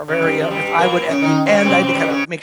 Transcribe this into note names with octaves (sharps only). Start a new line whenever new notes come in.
C#3
G2 G3
F3
G2 G3
A#2 A#3
C#3 C#4
D#3 D#4
C4
C#3 C#4
C3 C4
C3 C4
G2 G3
C#3 C#4